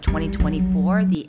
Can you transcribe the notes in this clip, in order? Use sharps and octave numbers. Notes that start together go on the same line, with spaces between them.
G3
F#3